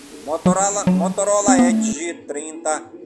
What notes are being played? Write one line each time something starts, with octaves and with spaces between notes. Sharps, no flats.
F#3
F#3
C4
B3
A3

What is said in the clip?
Motorola, Motorola Edge 30